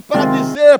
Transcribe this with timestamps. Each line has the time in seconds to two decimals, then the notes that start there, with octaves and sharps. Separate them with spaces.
0.14 C3 D#3 G#3 C4 F4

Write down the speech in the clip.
para dizer